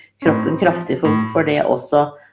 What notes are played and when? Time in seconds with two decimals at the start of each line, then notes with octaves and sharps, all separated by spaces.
0.22 C#4
0.25 A2 C4 D#4
0.64 F3
1.05 A2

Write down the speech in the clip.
kroppen kraftig for, for det også.